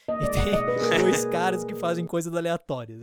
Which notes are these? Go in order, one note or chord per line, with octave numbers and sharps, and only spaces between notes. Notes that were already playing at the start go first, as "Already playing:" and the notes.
A#3 D#5
G#3 D5
G#3 F#5
B2 D#5
B2 B4
G#4
A#3 A#4
A#3 G#4